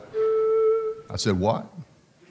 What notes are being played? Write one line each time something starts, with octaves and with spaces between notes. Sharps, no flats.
A4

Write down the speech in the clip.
I said, What?